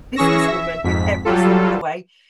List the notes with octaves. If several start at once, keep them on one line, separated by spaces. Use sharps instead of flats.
E3 C#4 G#4 C#6 E6 A#6
E5
F2 G#2 B6
F#3 G3 F4 A4